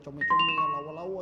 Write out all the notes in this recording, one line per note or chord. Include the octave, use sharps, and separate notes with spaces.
A#6
C6
F7
E7
C#6